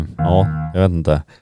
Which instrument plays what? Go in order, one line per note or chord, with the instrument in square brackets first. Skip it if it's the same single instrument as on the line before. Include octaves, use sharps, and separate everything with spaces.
[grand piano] D#2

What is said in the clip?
ja, jag vet inte.